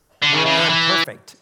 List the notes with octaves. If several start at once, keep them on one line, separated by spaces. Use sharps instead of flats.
D3
C#3
C#3
D3
E3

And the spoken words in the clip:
We're all imperfect.